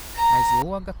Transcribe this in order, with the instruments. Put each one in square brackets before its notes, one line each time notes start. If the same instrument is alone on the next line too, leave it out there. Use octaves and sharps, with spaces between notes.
[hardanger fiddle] A#5